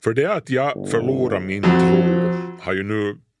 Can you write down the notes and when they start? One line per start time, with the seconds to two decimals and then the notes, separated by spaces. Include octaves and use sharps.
0.74 G1
1.63 F2 F3 F#3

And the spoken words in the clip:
För det att jag förlorar min tro har ju nu